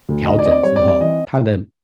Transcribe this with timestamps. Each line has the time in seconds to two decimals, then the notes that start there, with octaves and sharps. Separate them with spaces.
0.09 D2
0.26 D#4 D#5
0.39 D5
0.45 C4 D#5
0.51 D5
0.63 G3 C#5
0.76 D5
0.81 C4
0.88 D5
1.00 E3 D#5